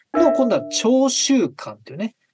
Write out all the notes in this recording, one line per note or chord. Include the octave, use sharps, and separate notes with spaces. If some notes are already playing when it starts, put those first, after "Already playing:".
D4 A#4 E5